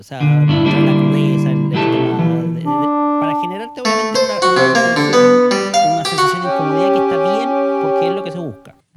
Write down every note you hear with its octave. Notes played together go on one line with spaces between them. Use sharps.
D3
G2 D4 E4
D3 G3 A#3 D4 E4
B2 F#3 A3 E4 G4 A5
E3
D4
A3
C5
F#4
C3
A#3
D3
B3
G3
F5
G4
F#4
C#4 G4